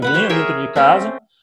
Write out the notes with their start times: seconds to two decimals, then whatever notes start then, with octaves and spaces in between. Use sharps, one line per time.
0.02 B4 F#5 B5
0.14 G4 C5 C#5
0.29 G#4 A#4 C#5 E5
0.76 A3 C4 C#4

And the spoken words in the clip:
ganha dentro de casa